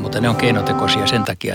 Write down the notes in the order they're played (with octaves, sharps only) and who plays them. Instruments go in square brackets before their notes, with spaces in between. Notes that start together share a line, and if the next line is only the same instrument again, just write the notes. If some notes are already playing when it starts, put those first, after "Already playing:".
Already playing: [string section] E2 D3 G3
[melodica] C4
B3
C4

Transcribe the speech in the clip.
mutta ne on keinotekoisia sen takia,